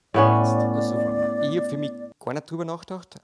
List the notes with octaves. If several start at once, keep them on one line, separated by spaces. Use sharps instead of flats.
A2 B3 C#4 D5